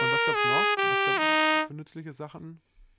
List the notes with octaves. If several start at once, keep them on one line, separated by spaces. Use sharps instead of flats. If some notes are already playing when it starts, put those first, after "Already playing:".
Already playing: A#4
G#4
G4
D#4